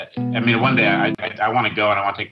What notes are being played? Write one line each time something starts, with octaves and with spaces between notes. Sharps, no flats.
B2 G#3 B3
D3 F3 G#3 C4
E4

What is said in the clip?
I- mean, one day I, I, I want to go and I want to take